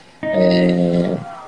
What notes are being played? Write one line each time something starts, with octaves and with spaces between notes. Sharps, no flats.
D#4